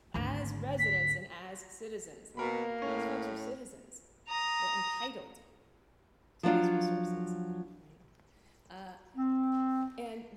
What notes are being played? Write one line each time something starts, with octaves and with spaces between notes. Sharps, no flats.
G#1 D2
B6
B2 A#3 A#4 B5
A2 C#4
A#5 D#6
F3 F#3 D4 F4
C4